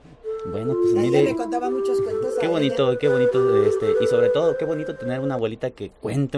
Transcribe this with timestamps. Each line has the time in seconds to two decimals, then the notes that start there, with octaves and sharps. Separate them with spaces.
0.24 A4
0.70 F4
1.17 E4
1.63 G4
2.10 A4
2.26 C5
2.33 B4
2.56 C5
2.80 B4
3.02 B4
3.33 G4
3.64 A4
3.73 G4
3.81 A4
3.95 B4
4.41 C5